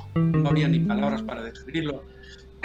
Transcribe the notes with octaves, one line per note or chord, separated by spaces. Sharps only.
E3
D#3
D#3
E3
G#3
A3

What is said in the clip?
no había ni palabras para describirlo,